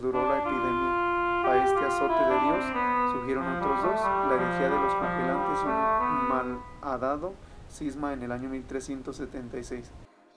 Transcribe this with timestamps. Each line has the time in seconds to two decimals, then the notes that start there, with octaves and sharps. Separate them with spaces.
0.13 D4
0.46 F4
1.44 G4
1.76 F4
2.09 E4
2.30 D4
2.52 C4
2.74 B3
3.39 F3
3.61 G3
3.83 A3
4.04 G3
4.32 G3
4.36 F3
4.69 G3
5.01 F3
5.34 G3
5.66 A3
5.99 B3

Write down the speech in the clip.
duró la epidemia. A este azote de Dios Surgieron otros dos, la herejía de los flagelantes y un malhadado cisma en el año 1376.